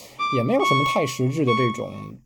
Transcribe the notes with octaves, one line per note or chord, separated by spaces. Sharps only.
D6
C#6
C#6